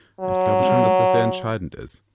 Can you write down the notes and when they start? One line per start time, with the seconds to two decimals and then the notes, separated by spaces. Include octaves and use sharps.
0.20 F#3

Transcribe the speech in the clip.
Ich glaube schon, mhm. dass das sehr entscheidend ist.